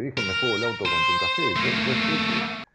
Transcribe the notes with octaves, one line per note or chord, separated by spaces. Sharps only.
A#4
C5
A3 A#3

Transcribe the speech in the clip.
dije me juego el auto contra un café, yo, yo sé que,